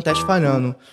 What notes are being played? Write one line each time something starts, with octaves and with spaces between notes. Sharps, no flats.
E2 D6
D3